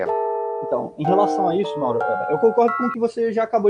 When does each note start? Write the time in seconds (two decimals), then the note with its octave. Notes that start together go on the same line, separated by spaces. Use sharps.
0.06 G#4 A#4 E5 A5
1.05 D#4 A#4 C5 E5 F#5 G5
1.64 A4 D5 A#5
2.00 C#5 F#5 G#5 F6
2.68 C#6 E6 F6 B6